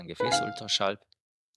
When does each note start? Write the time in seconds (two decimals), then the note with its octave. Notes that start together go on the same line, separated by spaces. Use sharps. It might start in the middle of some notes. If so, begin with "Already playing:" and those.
0.20 B4
0.26 G#5
0.32 F5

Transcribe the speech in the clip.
einen Gefäßultraschall.